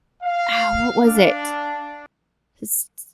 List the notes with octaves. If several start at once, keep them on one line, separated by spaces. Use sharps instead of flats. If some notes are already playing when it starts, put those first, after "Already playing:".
F5
D4